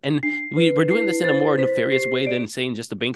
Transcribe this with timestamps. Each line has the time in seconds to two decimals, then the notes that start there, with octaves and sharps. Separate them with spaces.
0.23 D4 C7
0.57 B4
0.91 E4 C7
1.24 C5 A6
1.58 C5 B6
1.92 G4 C7
2.27 D5 D7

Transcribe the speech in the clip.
And we, we're doing this in a more nefarious way than saying just the bank